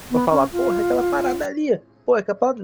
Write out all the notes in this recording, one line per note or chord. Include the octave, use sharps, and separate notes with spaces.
B3
C#4
F4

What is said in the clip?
Pra falar, porra, aquela parada ali, pô, aquela parada.